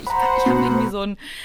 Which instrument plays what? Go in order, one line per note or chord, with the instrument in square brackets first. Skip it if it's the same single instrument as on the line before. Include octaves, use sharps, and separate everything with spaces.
[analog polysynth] C5 F#5 [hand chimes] A#5 B5
[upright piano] B2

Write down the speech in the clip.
Ich, ich habe irgendwie so einen